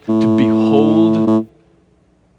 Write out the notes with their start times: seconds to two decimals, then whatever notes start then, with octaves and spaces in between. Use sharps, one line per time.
0.09 A2
1.27 A2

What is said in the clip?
to behold. The